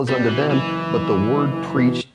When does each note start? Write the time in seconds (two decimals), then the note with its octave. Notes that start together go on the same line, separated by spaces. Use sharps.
0.09 B2 G3
0.29 E3
0.50 F#1 E3
0.93 F#1
1.35 F#1
1.76 B2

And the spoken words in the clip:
as unto them, but the word preached